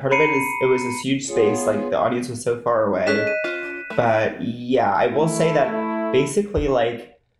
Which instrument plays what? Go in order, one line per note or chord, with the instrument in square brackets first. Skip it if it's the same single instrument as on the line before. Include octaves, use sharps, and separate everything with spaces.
[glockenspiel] A#5 B5 C7 C#7 D#7
[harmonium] B3 F4 G#4 [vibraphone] C#5
[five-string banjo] C#4 G#4 A4 [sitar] D#5 [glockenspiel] F#6 B6 E7
[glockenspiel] D#7
[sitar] C4 C5 [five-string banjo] F4
[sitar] C#4
[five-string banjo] A3 [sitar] D#4
[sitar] D4
[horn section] A3 E4